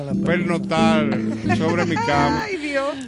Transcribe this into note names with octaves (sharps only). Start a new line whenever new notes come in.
G1 G2 E3 G3
A1 A2 G3 E4 A4
A1 G2 G3 B3
E2 D3 B3 E4